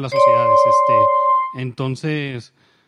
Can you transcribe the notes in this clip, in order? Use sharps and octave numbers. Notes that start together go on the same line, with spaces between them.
C#5 D5 C6